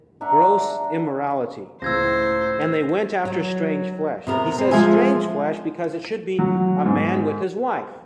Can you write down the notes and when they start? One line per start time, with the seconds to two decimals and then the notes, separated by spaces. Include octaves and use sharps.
0.21 D4 E5 F#5 A#5
1.82 C#2 A2 C5 E6 G#6 A#6
3.25 F#3
4.27 C3 B3 A#4
4.58 C4
4.71 F3 G#3 E5 G#5
6.39 F#3
6.86 G#2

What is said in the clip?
gross immorality and they went after strange flesh. He says strange flesh because it should be a man with his wife.